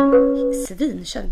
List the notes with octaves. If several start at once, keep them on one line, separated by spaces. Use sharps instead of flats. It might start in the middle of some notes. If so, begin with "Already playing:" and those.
Already playing: C#4
B4